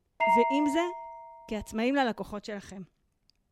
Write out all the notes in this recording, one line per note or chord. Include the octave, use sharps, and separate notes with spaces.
E5 A#5 C7 F7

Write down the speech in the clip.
ואם זה כעצמאים ללקוחות שלכם.